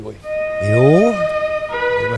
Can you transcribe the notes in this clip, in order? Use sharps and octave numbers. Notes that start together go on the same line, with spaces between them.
D#5
B4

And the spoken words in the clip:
í bói Jú, við